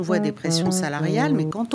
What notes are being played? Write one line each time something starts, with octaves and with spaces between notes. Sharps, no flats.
G#3
E3
F#3
D#3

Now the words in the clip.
voit des pressions salariales, mais quand